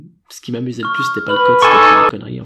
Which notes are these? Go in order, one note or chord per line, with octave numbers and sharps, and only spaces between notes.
C#6 F6
B4 F6 F#7
D#4 A4 G#5 C#6 D6